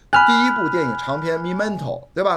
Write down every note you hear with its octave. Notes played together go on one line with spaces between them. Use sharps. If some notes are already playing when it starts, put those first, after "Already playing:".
G#5 B5 F6 F#6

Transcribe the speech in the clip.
第一部电影长片《Memento》，对吧？